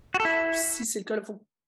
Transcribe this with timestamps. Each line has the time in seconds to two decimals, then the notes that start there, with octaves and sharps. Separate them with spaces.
0.14 F#4
0.20 A4
0.25 E4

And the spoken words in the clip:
si c'est le cas, il faut,